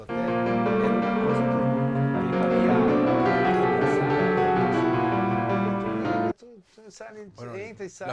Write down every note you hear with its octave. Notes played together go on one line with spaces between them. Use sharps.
F3 A#3
A#2 A#3
G3 A#3
G3 A3
G3 A#3
G3 A#3
A3
C3
A#3
C3
C#3
C#3
C#3
F#3
F#3 A#3 C4
F#3 A#3
C4
B2 A3 B3
B2 C4 D4
B2 E4 F#4
F#4
F#3 F4 G4
F#3 F#4 G#4
B2 G4 A4
D3 G4 A4
D3
G4 A4
F#3
F#3 F#4 G#4
B2 F4 G4
B2 E4 F#4
A#2
G3
A#2
G3
G3
A2
A2 D#4 F4